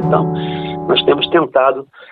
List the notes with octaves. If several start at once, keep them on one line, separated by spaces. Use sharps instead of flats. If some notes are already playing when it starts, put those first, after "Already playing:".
Already playing: D3 E3 F#3 G3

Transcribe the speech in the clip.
Então, nós temos tentado